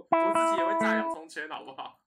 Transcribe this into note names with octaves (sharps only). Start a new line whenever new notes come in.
E4
E4
E4
A3